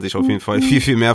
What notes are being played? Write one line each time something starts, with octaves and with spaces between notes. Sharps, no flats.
C4
C4